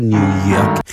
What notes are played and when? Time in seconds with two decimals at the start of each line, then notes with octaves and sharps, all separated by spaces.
0.12 D#2 C#3 E3
0.51 G#1 G2 D#3 F#3 A3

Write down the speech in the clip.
New York.